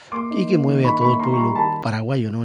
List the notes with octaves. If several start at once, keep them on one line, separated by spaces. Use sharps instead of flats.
A#3 C6 D6
D#4
A#3
D#3
D#4 B5 C#6
A#3 B5 C#6
D#4 A#5 C6
C#6
G3 A#5 C6
D#3 A5 B5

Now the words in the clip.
y que mueve a todo el pueblo paraguayo ¿no?